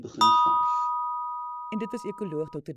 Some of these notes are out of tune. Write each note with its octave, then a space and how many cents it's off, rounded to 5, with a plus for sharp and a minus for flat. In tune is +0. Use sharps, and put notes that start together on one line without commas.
B5 -30 D#6 +0